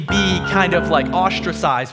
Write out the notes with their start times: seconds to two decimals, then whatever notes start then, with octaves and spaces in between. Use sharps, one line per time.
0.08 C#2 F6
0.17 F#6
0.30 C#2
0.44 F6
0.51 G3
0.73 D2 F#6
0.93 C3
1.14 D2
1.36 D2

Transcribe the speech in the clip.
be kind of like ostracized